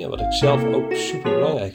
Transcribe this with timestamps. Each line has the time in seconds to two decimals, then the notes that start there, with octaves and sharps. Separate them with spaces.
0.15 G#1 F5
0.41 C3 A#3 E4 A4
0.91 F#4
1.25 F3 B3 G4 G#4 C#5